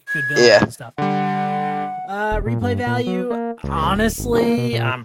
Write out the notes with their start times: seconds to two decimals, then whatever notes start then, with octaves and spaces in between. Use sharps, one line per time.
0.08 G#6
0.98 D3 G3 F#5
2.32 E1
2.46 A#2
2.61 G2
2.87 A#2
3.07 F#3
3.30 A#3
3.63 C#2
3.96 D1
4.18 G#1
4.36 A#3
4.58 B2
4.73 A#2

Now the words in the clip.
a good villain Yeah. and stuff. Uh, replay value. Honestly, I'm